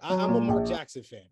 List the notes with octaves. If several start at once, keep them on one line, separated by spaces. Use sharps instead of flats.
F#3
A#2
A#1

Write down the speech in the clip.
I, am a Mark Jackson fan.